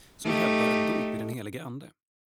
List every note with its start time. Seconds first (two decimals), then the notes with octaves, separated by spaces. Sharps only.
0.24 A3 D#4 G4